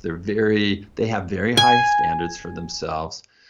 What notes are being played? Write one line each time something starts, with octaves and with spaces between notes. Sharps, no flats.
G#5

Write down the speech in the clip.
They're very. They have very high standards for themselves,